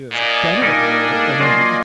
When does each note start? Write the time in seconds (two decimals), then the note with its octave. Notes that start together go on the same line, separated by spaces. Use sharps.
0.11 A#2 D5 D#5 G#5
0.62 G3 A#3 D4 D#4
1.40 F#3 A#3 F4